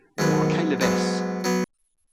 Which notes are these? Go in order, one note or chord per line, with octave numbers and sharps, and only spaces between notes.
G#2 D#3 F#3 B3
G#2 F#3 B3
F#3 B3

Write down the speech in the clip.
or a Caleb S.